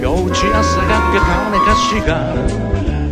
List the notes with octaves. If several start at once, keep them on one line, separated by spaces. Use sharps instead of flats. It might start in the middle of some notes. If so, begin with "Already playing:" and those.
C4 B4 C#5
F4 A#4 C#6
D#3 C6
B5 C#6 D6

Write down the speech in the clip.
幼稚朝がけ金貸しが。